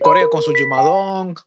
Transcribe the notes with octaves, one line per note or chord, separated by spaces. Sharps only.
C#5 B5
A#4
B6
G5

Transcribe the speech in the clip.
Corea con su Yumadong,